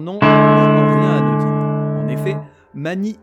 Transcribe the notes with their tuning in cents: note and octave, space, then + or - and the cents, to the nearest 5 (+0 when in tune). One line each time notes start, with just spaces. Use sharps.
D3 +0 G#3 +35 E4 +0